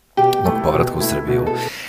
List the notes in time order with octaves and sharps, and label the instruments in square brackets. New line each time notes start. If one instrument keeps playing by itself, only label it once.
[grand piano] B2 [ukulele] G4
[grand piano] A3 E4
B2
A3 E4
B2
[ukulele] A4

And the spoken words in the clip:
mog povratka u Srbiju.